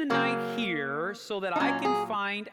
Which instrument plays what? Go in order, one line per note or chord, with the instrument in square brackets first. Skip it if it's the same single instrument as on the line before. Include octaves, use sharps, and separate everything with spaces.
[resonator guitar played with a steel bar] C#3 F#3 A#3
D#4
A#2 F#3 C#4
G#4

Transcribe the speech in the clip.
the night here so that I can find